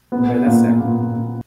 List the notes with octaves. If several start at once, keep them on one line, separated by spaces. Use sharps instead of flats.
B3
A#2
A#2
A#2